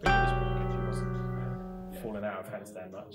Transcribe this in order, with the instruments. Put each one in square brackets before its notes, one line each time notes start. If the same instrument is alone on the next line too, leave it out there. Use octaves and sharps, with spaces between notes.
[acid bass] E1 [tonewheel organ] B2 [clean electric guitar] F#3 G4 [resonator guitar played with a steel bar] G5